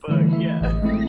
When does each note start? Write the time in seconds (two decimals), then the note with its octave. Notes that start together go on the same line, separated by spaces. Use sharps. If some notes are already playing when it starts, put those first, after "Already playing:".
0.08 D3 E3 G3 A3 E4
0.33 E5
0.61 A1 D#5
0.82 G#3 A3 C4 E4 D#5